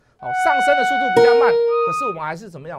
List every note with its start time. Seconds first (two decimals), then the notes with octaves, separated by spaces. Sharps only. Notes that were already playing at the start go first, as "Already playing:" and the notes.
0.22 F#5
1.16 A#4
1.71 D#6